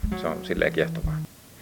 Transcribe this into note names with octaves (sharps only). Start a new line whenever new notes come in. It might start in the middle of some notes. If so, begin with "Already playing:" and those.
G#3
F#3
E3
D#3